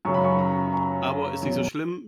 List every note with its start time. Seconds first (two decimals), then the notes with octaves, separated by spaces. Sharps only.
0.05 F#2 C#3 F#3 C#6
0.14 B5
0.24 C#6
0.39 A#5
0.74 A#5
1.42 E2 B2 F#3